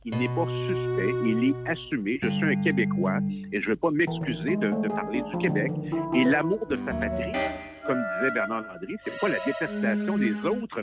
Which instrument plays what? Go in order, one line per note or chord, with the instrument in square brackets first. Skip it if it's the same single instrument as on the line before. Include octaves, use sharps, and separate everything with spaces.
[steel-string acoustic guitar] B2 [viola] F#4
[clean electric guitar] G2 D3 F4
[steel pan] E3
D#3
G#3
A3
G#4
D4
F3
D3
D#3
E4
E4
B4
[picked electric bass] G2 [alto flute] B3
[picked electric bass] A#1 D#2 F#3 [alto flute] A#3 [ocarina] E5
[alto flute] C#5
[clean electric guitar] D4 D#4 G4 [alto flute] C#5
[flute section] D4 E5 F6
[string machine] C#5 D#5 E5 B5 F6 A#6
G#3 F#6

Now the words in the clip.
il n'est pas suspect, il est assumé. Je suis un Québécois et je ne vais pas m'excuser de, parler du Québec. Et l'amour de sa patrie, comme disait Bernard Landry, c'est pas la détestation des autres